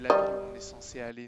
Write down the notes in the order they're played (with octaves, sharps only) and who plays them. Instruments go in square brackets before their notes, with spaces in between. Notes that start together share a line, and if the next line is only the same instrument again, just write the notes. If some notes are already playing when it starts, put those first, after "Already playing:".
[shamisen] G3 D#5